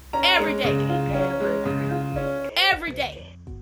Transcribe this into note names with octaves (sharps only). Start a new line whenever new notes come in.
C#4 A#5
G#3
C#3
F4
C#4
G#3
C#3
F4
C#4